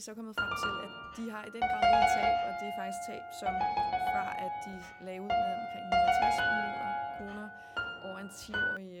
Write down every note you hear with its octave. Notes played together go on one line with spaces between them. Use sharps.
F6
D6
F6
F#5
F5
G#5
F#5
F5
F#5
G#5
G#5
F#5
F#5
F5
F5
F#5
G#5
F#6
F6
F#6